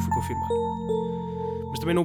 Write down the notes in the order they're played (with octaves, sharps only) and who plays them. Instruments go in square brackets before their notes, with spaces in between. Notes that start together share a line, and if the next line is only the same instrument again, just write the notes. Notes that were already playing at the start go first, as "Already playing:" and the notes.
Already playing: [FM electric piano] F2 C3 F3 A3 A#5
A5
A#4
A4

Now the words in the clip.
fui confirmar. Mas também não